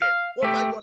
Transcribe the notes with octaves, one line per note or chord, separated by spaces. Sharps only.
F5
A3 G4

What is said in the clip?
it over your